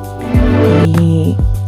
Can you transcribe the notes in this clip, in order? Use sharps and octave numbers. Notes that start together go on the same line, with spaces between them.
B2 A3 D4
A4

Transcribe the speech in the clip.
E